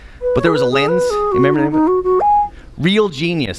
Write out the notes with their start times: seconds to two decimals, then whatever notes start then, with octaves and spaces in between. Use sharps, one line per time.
0.21 B4
0.38 C#5
0.46 G#4
0.54 B4
0.71 G#4
0.88 B4
1.10 G#4
1.31 F#4
1.54 D#4
1.70 D#4
1.87 F#4
2.03 F#4
2.20 G#5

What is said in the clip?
But there was a lens. Remember the name of it? Real Genius.